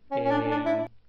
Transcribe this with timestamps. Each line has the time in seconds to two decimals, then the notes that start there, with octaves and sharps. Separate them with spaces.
0.11 C#4
0.25 C#4
0.31 D4
0.51 D4
0.66 E4